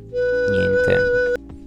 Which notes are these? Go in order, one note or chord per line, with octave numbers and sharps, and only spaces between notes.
B4